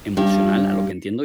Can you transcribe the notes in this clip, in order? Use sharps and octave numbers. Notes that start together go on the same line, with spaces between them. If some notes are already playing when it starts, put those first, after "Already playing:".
G2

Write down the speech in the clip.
emocional, a lo que entiendo,